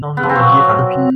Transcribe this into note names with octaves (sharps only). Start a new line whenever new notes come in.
B3
F3
C4
F#3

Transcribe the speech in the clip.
当时我第一反应是，